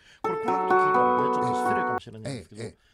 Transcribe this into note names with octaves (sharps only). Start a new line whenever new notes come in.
A4
F#3
F#4
B3
A4
F#3
F#4